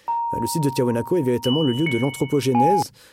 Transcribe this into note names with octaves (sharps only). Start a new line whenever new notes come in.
A#5
F#7
C#7
G#5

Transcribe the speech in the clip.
Euh, le site de Tiahuanaco est véritablement le lieu de l'anthropogénèse